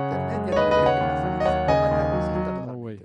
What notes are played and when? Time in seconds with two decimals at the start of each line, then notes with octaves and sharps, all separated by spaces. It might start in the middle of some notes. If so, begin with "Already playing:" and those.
Already playing: C#3 C#5 F#5
0.12 F#2
0.34 G#3
0.52 C#5
0.56 D#2 B4 D#5
0.71 B4 D#5
0.79 C#3
0.86 C#5 F#5
1.01 D#2
1.23 F#3
1.40 D#5
1.45 D#2 C#5 F#5
1.68 C#3 D#5 G#5
1.91 D#2
2.13 F#3
2.35 F#3